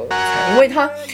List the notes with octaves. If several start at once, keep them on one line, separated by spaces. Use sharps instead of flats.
F#4 A#4 F#5 G#5 A#5 C#6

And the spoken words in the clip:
惨，因为他